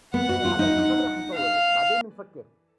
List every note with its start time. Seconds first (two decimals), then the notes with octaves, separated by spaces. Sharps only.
0.14 B3 F#5
0.29 F#4
0.45 F4
0.59 D#4
1.34 F5